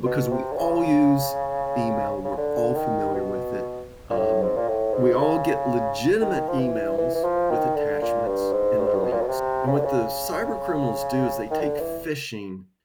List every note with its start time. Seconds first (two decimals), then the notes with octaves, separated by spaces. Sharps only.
0.06 B2
0.32 C3
0.53 D3
0.57 C#3
2.25 C#3
2.37 D3
2.75 D#3
3.14 B2
4.10 A#2
4.17 A2
4.42 G#2
4.57 A#2
4.68 A2
4.94 G#2
5.19 C#3
6.21 D#3
6.48 F3
6.60 E3
6.98 E3
7.15 E3
7.24 F3
7.50 D#3
7.75 D3
8.02 A#2
8.27 G2
8.53 G#2
8.79 G2
8.86 G#2
8.94 G2
9.03 B2
9.13 A#2
9.22 B2
9.29 C3
9.67 C#3
9.76 D3
9.85 C#3
11.51 D#3
11.60 D3
11.80 E3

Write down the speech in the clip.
because we all use email. We're all familiar with it. Um, we all get legitimate emails with attachments and links. And what the cyber criminals do is they take phishing